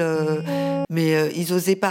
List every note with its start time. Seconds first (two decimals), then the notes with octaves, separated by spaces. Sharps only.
0.15 E3
0.47 C#4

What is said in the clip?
Euh, mais euh, ils osaient pas.